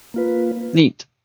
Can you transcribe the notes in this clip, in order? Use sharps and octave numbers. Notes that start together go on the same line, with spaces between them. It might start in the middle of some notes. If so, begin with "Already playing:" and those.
A#3 F4 B4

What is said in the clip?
Neat.